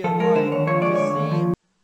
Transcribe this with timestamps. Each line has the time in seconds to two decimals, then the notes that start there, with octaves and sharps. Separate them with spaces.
0.04 F3 A4
0.20 G#3 A#4
0.35 D3 C5
0.51 D#2 C#5
0.67 F3 C#5
0.82 G#3 D5
0.95 D3 C#5
1.16 D#2
1.31 F3